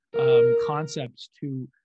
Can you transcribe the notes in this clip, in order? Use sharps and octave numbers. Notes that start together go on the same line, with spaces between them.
A#4